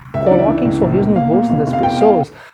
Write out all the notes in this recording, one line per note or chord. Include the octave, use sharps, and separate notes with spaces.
C#2 E5
E3 D5
E5
E3
C#2
A#1
A#2
A#2 F5
A#2
F1
F1
F5
E2 G5
F5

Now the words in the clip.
coloquem sorriso no rosto das pessoas,